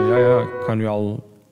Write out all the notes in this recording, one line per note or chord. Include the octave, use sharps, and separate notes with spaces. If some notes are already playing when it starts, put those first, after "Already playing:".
Already playing: F#4
B4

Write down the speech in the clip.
Ja, ja. Ik kan nu al...